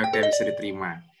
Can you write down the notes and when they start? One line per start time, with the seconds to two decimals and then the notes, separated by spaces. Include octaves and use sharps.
0.04 G5
0.13 A4
0.23 D#5
0.33 D5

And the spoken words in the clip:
oke, bisa diterima.